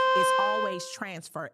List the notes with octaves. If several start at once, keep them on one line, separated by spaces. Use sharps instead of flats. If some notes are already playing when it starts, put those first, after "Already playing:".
Already playing: C5